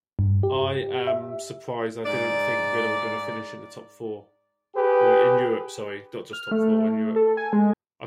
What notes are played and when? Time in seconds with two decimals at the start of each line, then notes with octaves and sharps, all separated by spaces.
0.19 G2
0.43 G4
1.07 E5
2.06 G#2 D5
4.76 G4 G#4 B4
6.33 F6
6.51 A3
7.16 A4
7.37 G#5
7.53 G#3